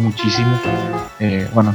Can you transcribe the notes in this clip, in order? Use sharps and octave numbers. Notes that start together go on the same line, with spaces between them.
F4
F#5
A1 F3 E7
G#4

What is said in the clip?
muchísimo. Bueno,